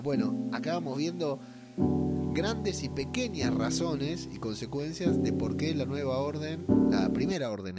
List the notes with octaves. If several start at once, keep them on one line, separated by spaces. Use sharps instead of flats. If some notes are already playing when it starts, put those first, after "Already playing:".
B2 A3 C4
E2 D3 F#3
C2 C3 E3
F#2 D3 F#3 C4 G4
C2 C3 F#3 A3 D4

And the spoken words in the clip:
Bueno, acá vamos viendo grandes y pequeñas razones y consecuencias de por qué la nueva orden, la primera orden